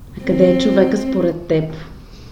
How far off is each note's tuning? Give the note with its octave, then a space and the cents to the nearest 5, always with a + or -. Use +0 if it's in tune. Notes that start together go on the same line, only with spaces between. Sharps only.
C4 +10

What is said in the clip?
А къде е човека според теб